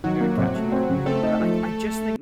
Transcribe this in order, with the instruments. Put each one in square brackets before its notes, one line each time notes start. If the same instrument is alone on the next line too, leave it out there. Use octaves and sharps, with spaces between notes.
[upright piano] D#3 [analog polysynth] F#3 F#4
[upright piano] A#3
C3
A3
C4
C#3
[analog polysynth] A3 A4 [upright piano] C4
[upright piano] D#4
F3